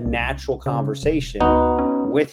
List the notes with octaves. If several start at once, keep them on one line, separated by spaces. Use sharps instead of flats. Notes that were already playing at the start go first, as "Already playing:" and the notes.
C2
C#3
E1
D2 B3 D#4 F#4
C#4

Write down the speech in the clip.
natural conversation with